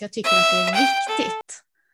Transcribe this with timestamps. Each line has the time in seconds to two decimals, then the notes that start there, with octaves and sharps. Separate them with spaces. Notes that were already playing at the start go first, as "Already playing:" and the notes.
0.24 E5
0.74 G5
1.08 A4